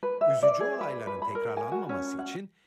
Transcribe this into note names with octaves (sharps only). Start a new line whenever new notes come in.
B4
E5
D5
G#4
B4
B4
B5
A#4
G#5
F#4
C#4
F#5